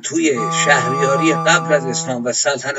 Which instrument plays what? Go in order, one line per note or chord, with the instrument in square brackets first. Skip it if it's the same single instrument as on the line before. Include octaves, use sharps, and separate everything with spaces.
[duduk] E3 [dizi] D6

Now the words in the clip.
توی شهریاری قبل از اسلام و سلطنت